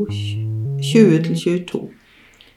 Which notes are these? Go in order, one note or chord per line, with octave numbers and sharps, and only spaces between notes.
G#2
A2
C#3
D#3
E3